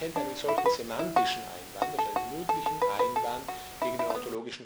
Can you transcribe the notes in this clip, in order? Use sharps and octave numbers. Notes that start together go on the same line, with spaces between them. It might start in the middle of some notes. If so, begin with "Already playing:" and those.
D4
E4
F#4
B4
E4
F#4
F#4
A4
F#4
A4
A4
B4
B4
A4
F#4
E4
E4
A3
B3